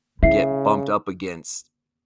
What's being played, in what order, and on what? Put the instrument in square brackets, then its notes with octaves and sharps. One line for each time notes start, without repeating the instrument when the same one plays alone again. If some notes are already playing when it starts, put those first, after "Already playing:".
[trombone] C#3 [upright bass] E4 [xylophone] E5 C7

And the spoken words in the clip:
get bumped up against